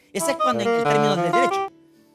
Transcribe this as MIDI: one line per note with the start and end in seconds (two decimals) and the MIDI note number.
0.20 0.34 64
0.40 0.51 75
0.53 0.64 46
0.65 0.81 58
0.85 1.12 50
1.16 1.32 53
1.33 1.47 65
1.51 1.64 67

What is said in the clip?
Ese es cuando en el término del derecho